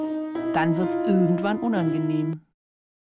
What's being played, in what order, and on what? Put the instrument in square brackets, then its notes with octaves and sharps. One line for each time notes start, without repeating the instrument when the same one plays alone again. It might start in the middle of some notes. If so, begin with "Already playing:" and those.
Already playing: [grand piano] D#4
E4
F4
E4